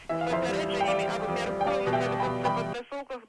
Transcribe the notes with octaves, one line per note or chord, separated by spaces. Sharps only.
E3 E5
F5
F2 C5 E5
G3
G3
G5
G3 D5 F5
G3
F2
G3
G5
G3 D5 F5
B2
E5 G5
G3
G5 B5
B2
G3 G5 B5